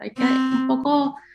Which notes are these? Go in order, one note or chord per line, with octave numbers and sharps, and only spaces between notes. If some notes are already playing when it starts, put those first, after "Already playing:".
C4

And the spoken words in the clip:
Hay que un poco